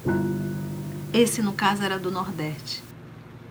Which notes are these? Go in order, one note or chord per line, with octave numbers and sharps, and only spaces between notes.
G1 E4 F4 A#5 F#6